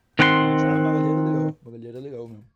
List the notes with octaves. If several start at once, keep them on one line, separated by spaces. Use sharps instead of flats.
D#3 C4 F#5 G5 C6